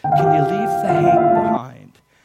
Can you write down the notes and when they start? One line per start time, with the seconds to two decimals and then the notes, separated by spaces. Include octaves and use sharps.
0.04 D3 G5
0.12 F5
0.19 G4 G5
0.46 E4
0.85 E5
0.89 D3 F4 F5
1.07 F5
1.17 E4 E5
1.31 A3 A5